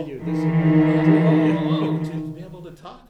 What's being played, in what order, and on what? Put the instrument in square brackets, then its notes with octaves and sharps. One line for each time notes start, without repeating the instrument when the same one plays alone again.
[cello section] D#3 E3